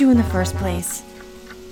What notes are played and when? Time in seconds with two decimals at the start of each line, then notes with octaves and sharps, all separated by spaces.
0.14 F2
0.28 E2
0.37 F2
0.53 F2
0.62 E2